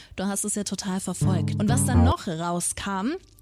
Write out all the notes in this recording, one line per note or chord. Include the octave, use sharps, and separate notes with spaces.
G#2 D3
G2 C#3
F2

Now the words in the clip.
du hast es ja total verfolgt. Und was dann noch rauskam,